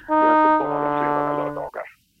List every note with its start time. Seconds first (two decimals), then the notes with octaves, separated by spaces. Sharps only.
0.10 D#4
0.63 D3